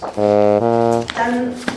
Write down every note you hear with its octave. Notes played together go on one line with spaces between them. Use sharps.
G#2
A#2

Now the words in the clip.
Dann